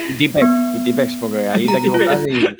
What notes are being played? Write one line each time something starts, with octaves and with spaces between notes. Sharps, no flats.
B3
A#5
F4